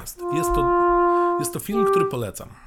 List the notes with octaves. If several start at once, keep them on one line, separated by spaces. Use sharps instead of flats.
F4
G4